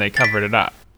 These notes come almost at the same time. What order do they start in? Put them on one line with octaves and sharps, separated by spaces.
A6 D7 B6